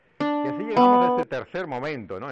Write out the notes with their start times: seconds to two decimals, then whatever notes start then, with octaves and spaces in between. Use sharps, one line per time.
0.20 D4
0.77 B3